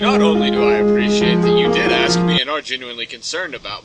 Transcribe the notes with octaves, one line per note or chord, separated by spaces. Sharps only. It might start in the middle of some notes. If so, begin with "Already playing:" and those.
Already playing: G#3
G#3
F4
G#4
G#3
G#3
F3
G#4
A#3
F4
F3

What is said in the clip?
Not only do I appreciate that you did ask me and are genuinely concerned about